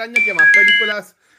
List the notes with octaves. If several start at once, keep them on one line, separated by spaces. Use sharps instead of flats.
D7
G#6
C7
F#7